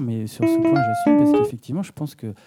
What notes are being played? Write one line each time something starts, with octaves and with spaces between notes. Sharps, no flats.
E4
E4
F5
D4
G#4